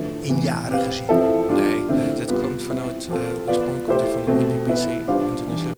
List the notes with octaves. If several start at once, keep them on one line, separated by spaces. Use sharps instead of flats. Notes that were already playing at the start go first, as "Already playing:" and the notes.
Already playing: D3 F3 A3 E4 B4
C3 E3 B3
C4 G4 B4 F5
F3 C4 E4 A4
G3 D4 F4
D3 A3 C4 E4
C3 G3 B3 F4 B4
G3 C4 E4
F3 C4 F4 A4
B3 F4 B4 D5 F5
A3 E4 G4 C5
B2 A3 C4
B3 E4 B4
G3 D4 F4 C5 F5
E3 G3 D4 G4